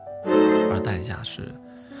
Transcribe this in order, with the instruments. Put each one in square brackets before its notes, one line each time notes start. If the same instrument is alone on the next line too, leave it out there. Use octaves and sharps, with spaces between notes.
[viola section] F#3 A3 D#4 A4 C5